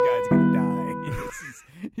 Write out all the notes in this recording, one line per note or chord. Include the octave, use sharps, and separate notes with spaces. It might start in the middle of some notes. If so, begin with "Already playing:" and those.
Already playing: B4
D#3 G3 B3 E4